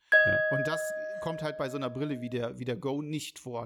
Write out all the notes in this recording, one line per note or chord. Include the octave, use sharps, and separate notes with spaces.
D#5 G#6